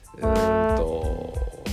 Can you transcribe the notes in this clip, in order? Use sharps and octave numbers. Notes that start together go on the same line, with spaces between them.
A3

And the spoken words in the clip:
うーんと